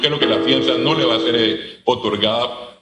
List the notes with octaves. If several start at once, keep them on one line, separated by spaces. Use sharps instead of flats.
E4 G#4 A#4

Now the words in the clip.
creo que la fianza no le va a ser eh, otorgada